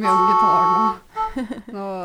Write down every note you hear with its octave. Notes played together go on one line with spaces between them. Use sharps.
F#4 A4
A4